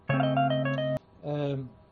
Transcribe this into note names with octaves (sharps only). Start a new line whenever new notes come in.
C#3 A3 C4 C#5
F5
D#5
F5
D#5
C#5
D#5